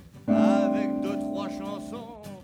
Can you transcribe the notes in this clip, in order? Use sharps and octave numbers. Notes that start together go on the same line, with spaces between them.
G3 A3 C4 D4